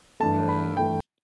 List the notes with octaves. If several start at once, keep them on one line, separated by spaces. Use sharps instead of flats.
G2 E3 A3 A5
B5
E3 A3 G5